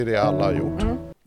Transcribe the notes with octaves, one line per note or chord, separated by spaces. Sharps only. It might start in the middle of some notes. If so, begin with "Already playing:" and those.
D5
D3 C#5 E5
E2
E2
E3